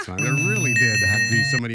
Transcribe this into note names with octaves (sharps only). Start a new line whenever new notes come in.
D3 E7
B2 E7
B2 E7
A#2 A#6
G2 E7
A#2 A#6
C#3 A#6